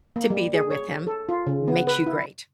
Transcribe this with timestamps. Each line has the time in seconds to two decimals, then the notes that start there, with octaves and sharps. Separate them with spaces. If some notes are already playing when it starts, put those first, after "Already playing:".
0.16 A#3
0.30 G3
0.54 G#4
0.70 C#5
1.07 A4
1.29 F4
1.47 C#3
1.68 B3
1.87 B4
2.06 E4